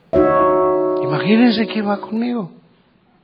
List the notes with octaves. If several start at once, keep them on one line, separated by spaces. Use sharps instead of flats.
D#4 F#4 C#5 E5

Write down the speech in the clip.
imagínense quién va conmigo.